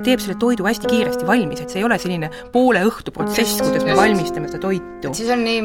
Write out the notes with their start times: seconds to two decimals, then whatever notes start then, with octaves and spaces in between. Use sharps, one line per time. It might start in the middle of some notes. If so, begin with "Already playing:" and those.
Already playing: G#3
0.84 B3
3.20 G#3
3.60 C4
3.91 G4
3.99 F4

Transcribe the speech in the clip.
teeb selle toidu hästi kiiresti valmis, et see ei ole selline poole õhtu protsess, kuidas me just. valmistame seda toitu. siis on nii